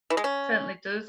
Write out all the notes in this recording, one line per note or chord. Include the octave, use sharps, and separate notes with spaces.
E3
G#3
C#4